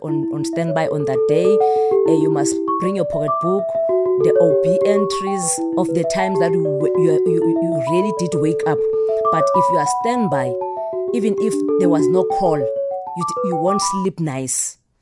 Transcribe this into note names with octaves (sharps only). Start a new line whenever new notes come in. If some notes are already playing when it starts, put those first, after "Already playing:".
E4
E4
E4
E5
C#5
A4
A4
A4
D5
A4
F#5
A4
G4
E4
G4
E4
G4
C#6
D5
D5
E5
D6
E5
E5
E5
F#4
F#4
A4
C#5
G4
C#5
G4
C#6
C#6
G5
B4
E4
E4
B4
E5
A5
G4
G4
D5
F#4
F#4
F#4
A4
E4
E5
E5
B5
A4
D5
A4
A4
A4
A4
A4
E5
D6
C#5
B5
B5
F#5
B5
F#5
C#5
F#4
A5
E5
F#4
G4
G4
G4
D4
A4
D4
F#4
A4
G5
A4
C#5
C#5
F#5
A5
D6
B4
G5
D6
B5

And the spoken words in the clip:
on, on standby on that day. Uh, you must bring your pocketbook. The OB entries of the times that you, you, you, you really did wake up. But if you are standby, even if there was no call, you, you won't sleep nice.